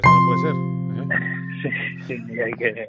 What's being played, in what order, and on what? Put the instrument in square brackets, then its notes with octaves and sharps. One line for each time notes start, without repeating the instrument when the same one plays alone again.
[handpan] C3 F3 [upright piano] C6 C7